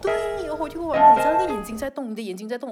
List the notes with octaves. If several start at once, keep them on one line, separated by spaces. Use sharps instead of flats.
G#4 A#4 E5
F3 A3 B3 C#4 D#5
A#4 C5 D#5 E5 G#5 A5
G#4